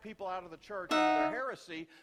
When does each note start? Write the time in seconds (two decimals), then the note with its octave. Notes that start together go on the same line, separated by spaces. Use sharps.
0.91 D#4 E5 F#5